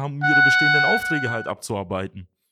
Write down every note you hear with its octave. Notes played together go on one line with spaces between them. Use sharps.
F#5